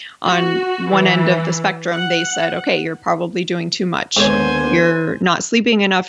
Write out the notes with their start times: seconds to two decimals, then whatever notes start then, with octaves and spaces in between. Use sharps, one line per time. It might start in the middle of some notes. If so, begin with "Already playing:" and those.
0.25 F#4
0.90 E3
1.92 F#5
4.17 D#2 G#2 D3 B3 C5 C#5 G#5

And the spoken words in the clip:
on one end of the spectrum, they said, okay, you're probably doing too much. You're not sleeping enough.